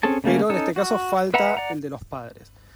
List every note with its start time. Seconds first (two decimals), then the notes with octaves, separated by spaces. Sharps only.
0.03 C4 C#4 G#4 A4 A5
0.24 C#3 A3 A#3 C#4
0.50 C#4 D#4 A4
0.76 F#4
1.34 B4 E5 F#5 A#5 B5
1.57 D5 F#5 A#5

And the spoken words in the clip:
pero en este caso falta el de los padres.